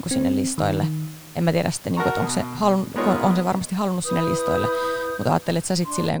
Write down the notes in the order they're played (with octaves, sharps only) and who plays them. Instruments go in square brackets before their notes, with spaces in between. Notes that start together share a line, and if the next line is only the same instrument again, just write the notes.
[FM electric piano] C4
D#3
[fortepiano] F#4 A#4 F#5 A5 A#5 C#6
B2
G#3 B3 D#4 F4 A#4 C#5
[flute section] E4 B4 D#6 G6
D4 C6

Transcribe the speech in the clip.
kuin sinne listoille. En mä tiedä sitten, niin kuin, että onko se halun, on se varmasti halunnut sinne listoille, mutta ajattelet sä sitten silleen